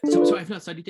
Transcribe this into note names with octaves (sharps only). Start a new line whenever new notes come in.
D4 F4 A4 B4 D5